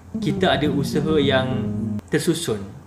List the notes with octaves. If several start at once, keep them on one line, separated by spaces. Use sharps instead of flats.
A3
G#3
G3
A#1 F#2 F#3
A#1
F2 A#2 F3
A#2
A#1 F#3
G3
A#1 F#2 F#3
G2 A#2 G3
A#2
A#1 G#2 G#3
A#1
A#2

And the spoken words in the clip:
kita ada usaha yang tersusun.